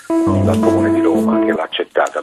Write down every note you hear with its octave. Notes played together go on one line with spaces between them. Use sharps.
E4
G2
A3
E4
E4
E4
A3
E4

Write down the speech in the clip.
non dal Comune di Roma, che l'ha accettata.